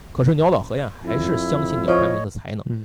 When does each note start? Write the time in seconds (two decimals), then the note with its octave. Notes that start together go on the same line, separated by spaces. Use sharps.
1.04 F2 E4
1.88 F3 C#5 D#5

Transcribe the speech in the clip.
可是鸟岛和彦还是相信鸟山明的才能，